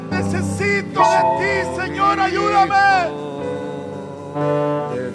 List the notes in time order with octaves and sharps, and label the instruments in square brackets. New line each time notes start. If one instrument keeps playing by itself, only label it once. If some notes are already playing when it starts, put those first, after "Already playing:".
[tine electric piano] G2
[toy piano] F4 E5 A5
[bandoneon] D3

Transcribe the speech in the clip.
necesito Yo de ti, Señor, ayúdame. De